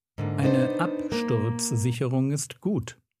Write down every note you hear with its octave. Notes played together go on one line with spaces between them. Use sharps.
G#2 D3 A#3
B3 D4 D#4 B4 C5
A#3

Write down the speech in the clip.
Eine Absturzsicherung ist gut,